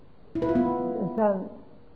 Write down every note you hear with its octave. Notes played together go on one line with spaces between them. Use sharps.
E4
B4
F4
B3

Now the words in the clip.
الإنسان